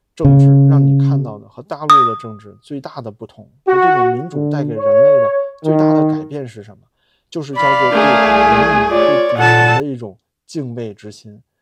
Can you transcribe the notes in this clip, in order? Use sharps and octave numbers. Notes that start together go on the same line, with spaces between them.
C#3
D#6
F#4
D3
C#5
D#3
D5 F5 B5
A3 C#4 G#4 A#4
C2 G#5
F4 C#5 D5
A#2 A4 F#5 A5